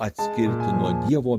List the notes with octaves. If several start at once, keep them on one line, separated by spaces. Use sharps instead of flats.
G#3 A5
A#2
G#5
F3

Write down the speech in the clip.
atskirti nuo Dievo